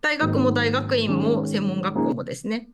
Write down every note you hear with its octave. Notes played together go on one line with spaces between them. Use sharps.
G#2 D#3 F#3 A#3
D#3 G#3 C#4
C#3 F3 A#3 D#4 G#4